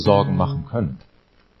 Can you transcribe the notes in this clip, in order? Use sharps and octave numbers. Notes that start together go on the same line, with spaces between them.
C#3